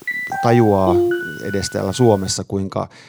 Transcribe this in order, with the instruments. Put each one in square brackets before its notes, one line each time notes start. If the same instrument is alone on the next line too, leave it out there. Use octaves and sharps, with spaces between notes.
[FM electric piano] B6
G5
F4
F#6